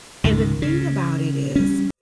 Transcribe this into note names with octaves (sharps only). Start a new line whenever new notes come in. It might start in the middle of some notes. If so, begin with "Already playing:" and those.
C#2 G#2 D#3
C#3
G3 C#4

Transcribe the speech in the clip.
And the thing about it is,